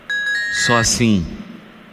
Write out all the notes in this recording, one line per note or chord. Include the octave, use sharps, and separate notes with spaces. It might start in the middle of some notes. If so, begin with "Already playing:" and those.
G#6
G#6
A#6
B6
A#6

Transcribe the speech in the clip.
Só assim